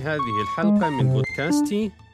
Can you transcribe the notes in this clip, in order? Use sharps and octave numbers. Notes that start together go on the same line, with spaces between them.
C#6
C#6
G#3
A#5
C3
C7
D4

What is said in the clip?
هذه الحلقة من بودكاستي.